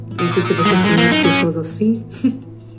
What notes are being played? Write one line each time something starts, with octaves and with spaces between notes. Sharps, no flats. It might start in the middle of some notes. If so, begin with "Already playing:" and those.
B2
A#2
A#2
G#2
G#3
F#2 F#3
G#3
F#2 A#3
D#4
F#2 C#4